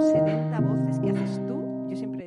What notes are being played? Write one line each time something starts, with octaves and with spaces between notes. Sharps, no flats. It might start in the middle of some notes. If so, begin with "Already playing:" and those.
Already playing: D#4
D#3
C3
G3